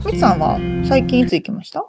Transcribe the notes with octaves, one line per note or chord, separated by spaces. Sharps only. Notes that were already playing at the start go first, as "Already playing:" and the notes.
Already playing: C2
F3
C3
C3
F3
D#2